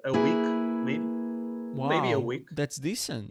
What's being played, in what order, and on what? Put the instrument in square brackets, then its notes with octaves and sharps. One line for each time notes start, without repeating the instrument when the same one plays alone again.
[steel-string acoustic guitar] A#3 E4 G#4 B4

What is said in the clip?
a week, maybe. wow maybe a week. that's decent